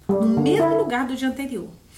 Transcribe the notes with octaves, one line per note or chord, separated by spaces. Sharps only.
G3
D3
E4